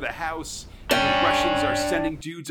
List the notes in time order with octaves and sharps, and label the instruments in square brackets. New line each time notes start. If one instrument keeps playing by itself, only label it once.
[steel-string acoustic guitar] C#4 [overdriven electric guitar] D4 G5